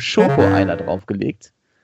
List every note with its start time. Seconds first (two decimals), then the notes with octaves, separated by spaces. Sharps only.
0.19 F#3
0.28 C#3
0.37 G2